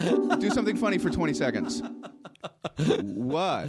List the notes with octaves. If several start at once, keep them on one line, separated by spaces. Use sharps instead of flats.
A#3 B3 C#4 D4 F#4 G4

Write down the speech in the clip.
Do something funny for twenty seconds. what?